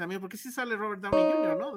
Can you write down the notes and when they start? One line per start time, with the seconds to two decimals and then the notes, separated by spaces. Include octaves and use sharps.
1.13 D#4 C#5